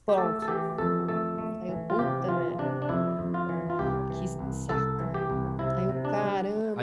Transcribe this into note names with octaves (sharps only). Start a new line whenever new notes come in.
G4
A3 A4
A4
E3 G4
F2 A4
A3 A4
A3
E3
F4
C3 G4
E3 F4
C3 D4
D4
F2 E4
F2
F4
E3
F4
C2 G4
E3
C2
C2 A4
E3
G4
C2
C3 E4
C3
D4
G3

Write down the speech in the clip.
Pronto. Aí eu, puta merda. Que saco. Aí eu, caramba.